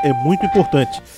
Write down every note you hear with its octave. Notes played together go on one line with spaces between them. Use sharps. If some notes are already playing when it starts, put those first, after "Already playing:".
Already playing: G5
G5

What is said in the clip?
é muito importante.